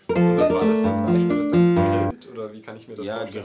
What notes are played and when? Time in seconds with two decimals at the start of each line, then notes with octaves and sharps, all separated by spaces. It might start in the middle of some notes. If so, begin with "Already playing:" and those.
0.09 A#4
0.15 F3 A4 C5
0.38 D4 D#5
0.50 A#4 D5
0.61 A3
0.84 G2
1.07 F3
1.30 D4
1.53 F3
1.76 G2